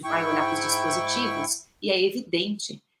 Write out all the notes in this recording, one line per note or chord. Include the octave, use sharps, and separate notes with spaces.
G#2 E4 G5 C#6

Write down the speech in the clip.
vai olhar para os dispositivos e é evidente